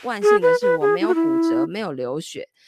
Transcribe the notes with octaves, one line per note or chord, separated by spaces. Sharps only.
G#4
B4
B4
G#4
E4
F#4
E4